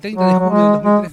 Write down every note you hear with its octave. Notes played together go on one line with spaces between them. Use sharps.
F#3
F#3
G#3
G#3